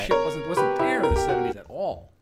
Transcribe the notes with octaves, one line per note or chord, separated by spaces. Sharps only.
A#4 C#5
G4 B4
E4 G4
A#4
G4
F#4